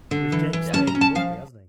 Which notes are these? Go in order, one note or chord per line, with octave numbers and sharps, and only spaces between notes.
D3
E3
E3
C#4 A5
A#5
C#4
A5
F3 F5